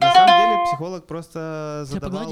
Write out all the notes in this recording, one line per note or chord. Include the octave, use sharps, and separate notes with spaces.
F4
F#4
F4